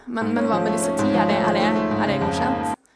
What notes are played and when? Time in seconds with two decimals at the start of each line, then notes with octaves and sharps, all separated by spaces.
0.21 G#2
0.37 C#4
0.52 F3
0.68 A3
0.83 C#4
0.99 G#2
1.14 F3
1.29 A3
1.45 F3
1.60 A3
1.75 A3
1.91 G#2
2.06 C#3
2.21 F2
2.37 A#3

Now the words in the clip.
Men, men hva med disse ti? Er det, er, det, er det, godkjent?